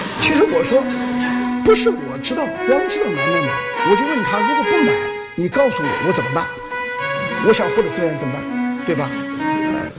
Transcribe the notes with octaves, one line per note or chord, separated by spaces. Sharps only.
D#4
C#4
B3
C#4
E4
F#4
G#4
C#5
B4
A#4
B4
A#4
G#4
B4
B4
B4
B4
C#5
B4
G#4
E4
C#4
B3
C#4
D#4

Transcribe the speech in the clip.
其实我说不是我知道光知道买买买，我就问他如果不买，你告诉我我怎么办？我想获得资源怎么办？对吧？呃，